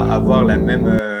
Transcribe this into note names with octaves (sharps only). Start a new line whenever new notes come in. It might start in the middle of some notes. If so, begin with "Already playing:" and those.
Already playing: A1
A2 F#3 A3
A1
A2 F#3 A3